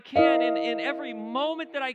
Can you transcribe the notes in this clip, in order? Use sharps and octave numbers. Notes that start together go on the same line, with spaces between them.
E4 A#4 D#5 F5